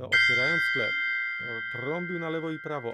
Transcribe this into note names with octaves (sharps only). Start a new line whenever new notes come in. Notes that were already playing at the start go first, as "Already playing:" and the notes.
F6 G6 B6 C7 G7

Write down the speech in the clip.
otwierając sklep, trąbił na lewo i prawo